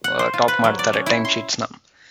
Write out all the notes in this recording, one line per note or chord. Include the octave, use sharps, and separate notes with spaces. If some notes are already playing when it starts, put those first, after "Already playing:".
F#5
C5
F4
B4
F#3
D5
C#4
E4
C6